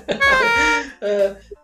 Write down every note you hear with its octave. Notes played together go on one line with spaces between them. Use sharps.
C#5
C5
A#4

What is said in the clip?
uh,